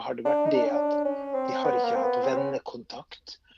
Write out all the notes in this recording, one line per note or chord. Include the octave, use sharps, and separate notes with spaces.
D4
D#4
D4
C#4
D4
C#4
C4
B3
A#3
C4
B3
C4
C#4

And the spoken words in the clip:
har det vært det at de har ikke hatt vennekontakt.